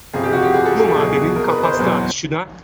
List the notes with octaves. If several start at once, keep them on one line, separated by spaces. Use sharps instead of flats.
G1 F2 C3 F3 G#4
G4
F#4
G4
G#4
A4
G#4
A4
C2 B2 F#3 G#4
A#4
B4
C5
E2 B2 F#3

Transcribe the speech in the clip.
Bu madenin kapasite artışına